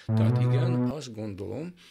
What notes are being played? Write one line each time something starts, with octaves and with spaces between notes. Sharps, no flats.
A2
B2